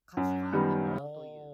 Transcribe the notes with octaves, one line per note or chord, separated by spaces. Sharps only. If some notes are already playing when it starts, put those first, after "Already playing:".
F#2
D#3 G3 B3